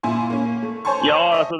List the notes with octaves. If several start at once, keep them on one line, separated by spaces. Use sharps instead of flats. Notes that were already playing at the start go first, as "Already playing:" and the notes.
A#2 E4 G#5 C6
A#3 C#4
A3
C5 C#5 G#5 A5 C6 C#6
D#5 E5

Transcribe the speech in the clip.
Ja, altså